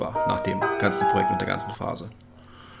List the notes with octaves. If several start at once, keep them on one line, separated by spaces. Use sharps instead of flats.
D#4 A#4
E4 G4 F#5 D#6
G#5